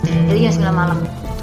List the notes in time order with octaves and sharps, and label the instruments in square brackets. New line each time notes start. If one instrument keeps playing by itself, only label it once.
[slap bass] D#3 E3